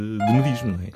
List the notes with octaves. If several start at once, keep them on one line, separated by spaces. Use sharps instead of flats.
F5
G#5
D5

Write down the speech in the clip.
de nudismo, não é?